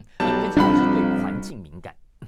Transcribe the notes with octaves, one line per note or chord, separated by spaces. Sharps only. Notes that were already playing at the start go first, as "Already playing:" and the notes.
B1 F#3 G3 A5
B1 F2 G3 D4 F#5 B5